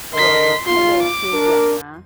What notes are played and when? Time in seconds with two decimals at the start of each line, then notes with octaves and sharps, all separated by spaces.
0.14 D3 A#4 D#5 C6 B6
0.66 B1 F4 C6
1.03 D6
1.33 D4 A#4